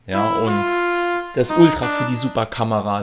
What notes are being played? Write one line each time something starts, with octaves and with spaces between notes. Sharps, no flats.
E4
F4
D#4
D4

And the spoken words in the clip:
Ja, und das Ultra für die Superkamera,